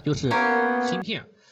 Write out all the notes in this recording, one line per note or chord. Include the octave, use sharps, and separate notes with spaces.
A#3 B3 C#4 G4